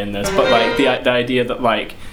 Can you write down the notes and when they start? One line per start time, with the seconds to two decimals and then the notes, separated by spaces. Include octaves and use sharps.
0.24 F#3
0.43 B3 A#4 C5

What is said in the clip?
in this but like the the idea that like